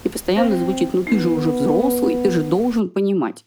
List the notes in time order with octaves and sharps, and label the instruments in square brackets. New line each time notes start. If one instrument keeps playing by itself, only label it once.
[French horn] C4 [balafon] C5 F5
[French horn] B3 [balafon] D#4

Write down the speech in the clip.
И постоянно звучит, ну ты же уже взрослый, ты же должен понимать.